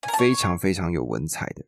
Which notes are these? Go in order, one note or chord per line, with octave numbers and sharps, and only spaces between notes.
G#5
A#4
A5
C#5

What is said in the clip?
非常非常有文采的。